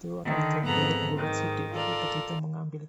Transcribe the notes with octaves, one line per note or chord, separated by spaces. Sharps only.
D3 D#3
F2 G#2 B3 A4 A#5 F#6
G#2 D#3
F4 A4 A#4 D5